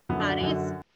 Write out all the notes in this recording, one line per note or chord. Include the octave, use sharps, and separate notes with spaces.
F#2 D3 B3
D4
F#4
F#2 D3